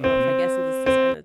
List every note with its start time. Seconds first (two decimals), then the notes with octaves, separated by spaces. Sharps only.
0.04 C4
0.86 C4